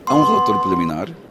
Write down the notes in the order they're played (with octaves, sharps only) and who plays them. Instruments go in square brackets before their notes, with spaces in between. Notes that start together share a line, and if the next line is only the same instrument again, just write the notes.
[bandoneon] B3 [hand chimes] C6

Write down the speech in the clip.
Há um relatório preliminar